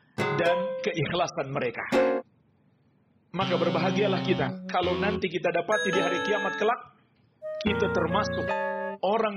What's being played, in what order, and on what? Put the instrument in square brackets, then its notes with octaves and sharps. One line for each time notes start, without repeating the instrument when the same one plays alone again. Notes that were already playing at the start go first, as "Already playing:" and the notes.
[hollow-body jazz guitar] A2 F#3 G#3
C5 B5
A#3 C#4 D4 F#4 A#4 C5
[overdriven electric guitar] C3 [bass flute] F#3
[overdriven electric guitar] F2 [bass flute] F#4
[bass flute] B4 [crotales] G#6
[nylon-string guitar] C#4 D4 [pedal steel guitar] A4
[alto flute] D#5
[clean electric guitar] F2 A#2 [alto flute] A#4
[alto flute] C#5
[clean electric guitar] G3 D#5 A5